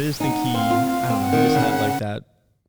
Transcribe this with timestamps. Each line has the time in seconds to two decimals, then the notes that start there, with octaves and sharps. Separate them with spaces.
0.20 D#4 G#5
0.24 F#5
0.54 C4 F5
0.70 F4
0.87 F5
1.10 C4
1.21 F#5
1.33 D#3
1.55 C#3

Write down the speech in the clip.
just think he i don't know he just had like that